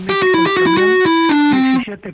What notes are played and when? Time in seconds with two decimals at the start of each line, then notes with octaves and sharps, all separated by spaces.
0.10 G4
0.22 F#4
0.34 E4
0.46 G4
0.57 F#4
0.66 E4
0.77 F#4
1.06 E4
1.29 D4
1.53 C4